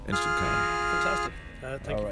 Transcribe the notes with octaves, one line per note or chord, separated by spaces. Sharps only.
F4 G#4 F6